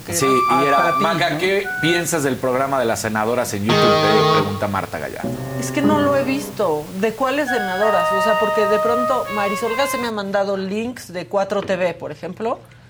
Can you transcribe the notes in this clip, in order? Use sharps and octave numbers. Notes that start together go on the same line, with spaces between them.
D6
F#5
D#3 G#3
A3
B1 C3
G2 G#3 D#6
F#5 G#6
D#5 A#5
C#5
C5